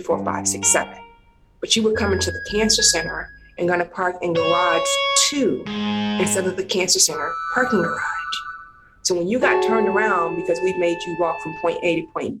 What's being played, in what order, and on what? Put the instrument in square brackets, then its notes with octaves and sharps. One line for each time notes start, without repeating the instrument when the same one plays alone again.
[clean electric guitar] G2
A#4
[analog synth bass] F2 [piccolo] G#6
[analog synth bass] G#1
[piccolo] G#6
[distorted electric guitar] C#5
G#2
[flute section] D6 E6 F#6
[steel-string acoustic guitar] F#4 G#4 C#5 [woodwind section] A5